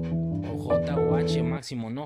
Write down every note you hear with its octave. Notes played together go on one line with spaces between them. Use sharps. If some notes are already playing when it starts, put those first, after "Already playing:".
Already playing: E2
E3
G2
D3
E2 D5
E3
A4
E2
E3